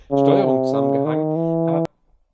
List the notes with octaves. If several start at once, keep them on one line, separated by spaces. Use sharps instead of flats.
C#3
C3
C#3
D#3
E3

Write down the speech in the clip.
Steuerung zusammengehangen. Aber